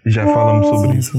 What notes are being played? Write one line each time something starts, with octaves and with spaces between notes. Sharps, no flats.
D4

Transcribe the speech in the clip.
Já falamos sobre Sim, isso.